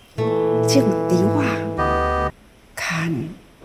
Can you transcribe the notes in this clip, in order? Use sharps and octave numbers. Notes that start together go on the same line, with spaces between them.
A#2 E3 A3
G#2
D2 B3 G4 D#5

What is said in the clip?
种地哇，看。